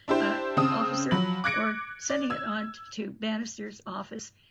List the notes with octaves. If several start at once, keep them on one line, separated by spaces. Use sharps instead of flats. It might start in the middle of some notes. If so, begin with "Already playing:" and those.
D4 E4 G4 C5
C#3 C4 A5 D#6
F3 F#3 B5 F#7
D6 F#6 G#6 A#6 C#7 D7
D5
E6 G#6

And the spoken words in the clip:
uh, officer or sending it on to Bannister's office,